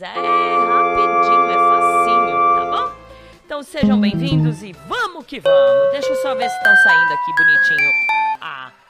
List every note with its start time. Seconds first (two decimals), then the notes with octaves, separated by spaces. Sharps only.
0.16 F2 G#4 F5 D6
3.83 G#3
4.13 E3
4.31 D#3
5.46 C#5
6.03 C5
6.42 F#5
6.65 G6
6.89 B5
7.37 G#6
7.79 D7
8.09 A5